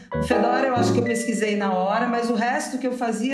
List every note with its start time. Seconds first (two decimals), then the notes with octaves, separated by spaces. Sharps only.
0.12 D#2 B4 C#5 B5
0.31 E4 G#4 D5 D#5 G5 G#5
0.76 A2 F#3 G#3 C#4 F4 F#4
1.04 D5 B6
1.61 A4
1.91 F5 C#6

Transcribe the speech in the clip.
O Fedora eu acho que eu pesquisei na hora, mas o resto que eu fazia